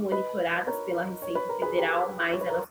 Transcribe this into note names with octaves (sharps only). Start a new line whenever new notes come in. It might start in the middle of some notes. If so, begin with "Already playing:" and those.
B4 D#5
A#4 C#5
C#5
B4
A#4
G#4 B4
G4 A#4
C#5
B4
A#4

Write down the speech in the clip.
monitoradas pela Receita Federal, mas elas